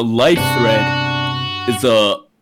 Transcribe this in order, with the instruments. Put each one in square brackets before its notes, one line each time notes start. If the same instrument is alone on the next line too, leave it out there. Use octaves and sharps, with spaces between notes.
[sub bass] G2 [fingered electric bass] C3 G#3 B3 [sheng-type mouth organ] D4 [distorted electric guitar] F#4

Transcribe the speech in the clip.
life thread is a